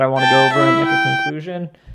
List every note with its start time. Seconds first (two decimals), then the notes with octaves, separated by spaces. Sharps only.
0.19 G5 A5
0.54 E4 E5
0.87 G5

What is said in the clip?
I want to go over, and like a conclusion.